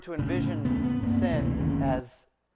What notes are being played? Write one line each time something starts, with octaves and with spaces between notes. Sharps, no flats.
A2 C#3
E2 A2 C#3 B3
B3
G2 A#3 C4
D2 C3 E3
F#1 D#2 C#3